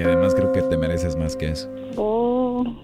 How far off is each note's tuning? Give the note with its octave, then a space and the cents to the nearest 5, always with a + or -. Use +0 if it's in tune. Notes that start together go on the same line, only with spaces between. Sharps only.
C4 +0 C5 +0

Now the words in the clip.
además creo que te mereces más que eso. Oh,